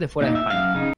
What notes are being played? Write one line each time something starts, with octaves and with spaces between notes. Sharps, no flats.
A#2 D#4
E5
F#2 F5
C#3 D#4